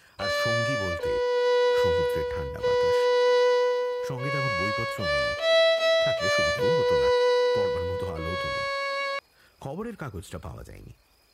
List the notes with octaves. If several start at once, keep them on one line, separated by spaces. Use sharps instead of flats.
D5
B4
B4
C#5
D5
E5
E5
D5
B4
C#5